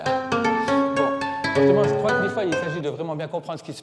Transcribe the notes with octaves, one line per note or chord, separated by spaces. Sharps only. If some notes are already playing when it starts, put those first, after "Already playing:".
C4
A#3
A4
C#4
C#5
A5
E4
C#3
A2
B3
C5